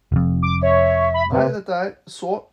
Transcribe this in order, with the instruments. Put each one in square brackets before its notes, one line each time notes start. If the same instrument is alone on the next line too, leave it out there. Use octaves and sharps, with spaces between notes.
[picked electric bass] F1 F2
[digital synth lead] D6
[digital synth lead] C#5 [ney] E5
[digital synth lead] B5
[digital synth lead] C3 [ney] B4